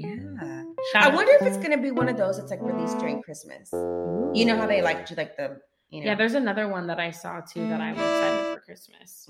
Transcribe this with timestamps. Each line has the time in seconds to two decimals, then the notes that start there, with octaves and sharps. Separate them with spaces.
0.04 G#4
0.18 G2
0.42 E4
0.78 C5
1.00 F#3
1.19 A4
1.41 G3
1.97 C3 E4
2.61 A3 B3
3.73 F2
7.56 A3
7.95 E4 D5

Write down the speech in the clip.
yeah. Shout I out- wonder if it's gonna be one of those that's like released during Christmas. You know how they like do like the you know Yeah, there's another one that I saw too that I'm excited for Christmas.